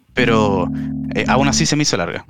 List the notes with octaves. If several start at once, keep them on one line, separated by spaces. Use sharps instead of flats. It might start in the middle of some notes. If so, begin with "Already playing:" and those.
D2 D3 A3 C4
D2 D3 A3